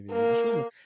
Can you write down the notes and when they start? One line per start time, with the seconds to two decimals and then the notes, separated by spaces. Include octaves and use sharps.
0.11 A#3